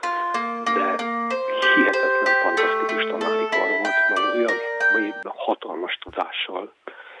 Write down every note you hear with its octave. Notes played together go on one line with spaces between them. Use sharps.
F4
A#3
A#3
A#3
C5
G4
C5
G4
A3
A3
A4
E4
G5
D5
A#4
G5